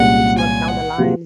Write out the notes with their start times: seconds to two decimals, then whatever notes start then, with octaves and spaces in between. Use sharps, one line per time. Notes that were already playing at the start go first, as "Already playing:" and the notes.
Already playing: C2 A#2 G#3 C#4 F4 F#5
0.38 G#5
0.68 F#5
0.98 C3 F#3 A#3 F4 G#4